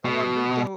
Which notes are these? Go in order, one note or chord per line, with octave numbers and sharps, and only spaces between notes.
B2